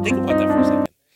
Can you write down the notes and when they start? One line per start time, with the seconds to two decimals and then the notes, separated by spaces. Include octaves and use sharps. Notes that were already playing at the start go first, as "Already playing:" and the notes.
Already playing: G2 F3
0.10 C4
0.30 D#4
0.50 D4
0.58 C4
0.66 D4